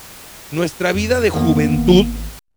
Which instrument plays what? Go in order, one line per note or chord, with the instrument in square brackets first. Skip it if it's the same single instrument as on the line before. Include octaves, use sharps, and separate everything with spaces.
[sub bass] F2
[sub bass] F2 [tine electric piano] D#3 A#3 B3
[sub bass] G#1